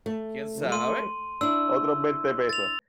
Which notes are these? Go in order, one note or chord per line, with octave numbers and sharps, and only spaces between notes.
A3
C6 D#7
D4 E4 E6
A6 F7